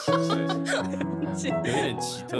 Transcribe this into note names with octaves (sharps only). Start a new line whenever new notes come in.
E3 C#5
C#4
C#4
F#2
E3
F#2
E2 E5
B2 G#5
B3 G#5